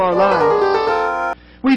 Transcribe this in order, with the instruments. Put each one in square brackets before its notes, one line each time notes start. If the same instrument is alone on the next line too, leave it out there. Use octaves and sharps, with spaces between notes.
[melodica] G#3 B3 D4 [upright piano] D5
[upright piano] C5
B4
A#4
G#4
G4
A4
[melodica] C4 F4 A#4 [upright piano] A4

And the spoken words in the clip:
our lives. We